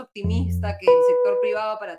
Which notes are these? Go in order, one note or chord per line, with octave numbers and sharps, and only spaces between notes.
F2
B4